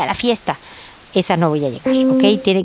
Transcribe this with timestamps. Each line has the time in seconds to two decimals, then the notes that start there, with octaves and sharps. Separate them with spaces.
1.86 C4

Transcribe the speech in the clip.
a la fiesta esa no voy a llegar, ¿ok? Tiene